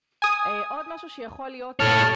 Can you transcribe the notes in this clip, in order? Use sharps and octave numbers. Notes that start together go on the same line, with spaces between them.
G#5 D#6
A4 C#5 A5 F6